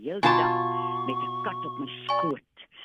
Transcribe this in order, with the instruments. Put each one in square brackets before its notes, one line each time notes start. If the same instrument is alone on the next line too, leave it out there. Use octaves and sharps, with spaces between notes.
[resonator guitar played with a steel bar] B2 F4 A5 [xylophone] G#5 B5 [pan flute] C#6
[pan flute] D5 [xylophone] G#5 C#6